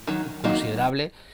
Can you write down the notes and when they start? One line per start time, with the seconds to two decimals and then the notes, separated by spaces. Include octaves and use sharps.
0.07 D#3 F#3
0.44 D#3 F#3 A#3 D#4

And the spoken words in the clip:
considerable